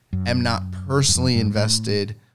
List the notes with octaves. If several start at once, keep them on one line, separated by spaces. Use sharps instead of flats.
F#2
F#2
F2
G2
G#2
A2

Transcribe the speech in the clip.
am not personally invested